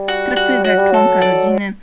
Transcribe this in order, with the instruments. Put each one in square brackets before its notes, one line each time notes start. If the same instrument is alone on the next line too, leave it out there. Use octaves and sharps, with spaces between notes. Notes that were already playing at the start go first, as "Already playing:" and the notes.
Already playing: [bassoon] G3
[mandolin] F#4
F#4
[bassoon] F#3 [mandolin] F#4
[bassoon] G3
[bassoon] F#3 [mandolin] A4
[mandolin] D5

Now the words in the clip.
Traktuje go jak członka rodziny.